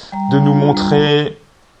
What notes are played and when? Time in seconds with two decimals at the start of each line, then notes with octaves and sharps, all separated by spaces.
0.12 G3 A#5
0.33 D4
0.54 F4
0.75 G3